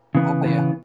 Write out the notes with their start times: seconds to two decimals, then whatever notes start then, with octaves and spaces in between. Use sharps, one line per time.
0.15 C#3 E3 B3
0.44 C#3 E3 B3